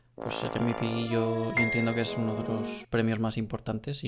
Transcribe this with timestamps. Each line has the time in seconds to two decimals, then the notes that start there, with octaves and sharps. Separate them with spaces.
0.18 A1 D5 F5 D6
1.11 E4 G#6 A#6
1.57 E2 C7
2.07 G#3 A#3 F#4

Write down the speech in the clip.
pues el MVP yo, yo entiendo que es uno de los premios más importantes, y